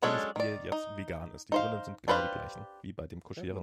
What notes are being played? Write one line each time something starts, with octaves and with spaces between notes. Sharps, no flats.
F#3 G#3 C#4 D4 A4
D#3 D5
D#4
D#4 C5 F5
D4 G4 B4 C5 F5